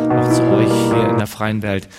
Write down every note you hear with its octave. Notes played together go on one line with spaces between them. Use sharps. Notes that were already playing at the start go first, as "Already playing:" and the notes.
Already playing: B2 A#3 D#4
B2
E4
G3
A#3
A#2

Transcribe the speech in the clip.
auch zu euch hier in der freien Welt.